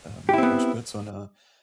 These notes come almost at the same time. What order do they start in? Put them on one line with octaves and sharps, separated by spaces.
G4 E4 C4 B3